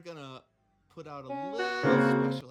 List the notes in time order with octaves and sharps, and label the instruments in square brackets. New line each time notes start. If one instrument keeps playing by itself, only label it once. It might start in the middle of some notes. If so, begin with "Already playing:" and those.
[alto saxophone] C#4
F#4
[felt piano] C#3 A#3 C4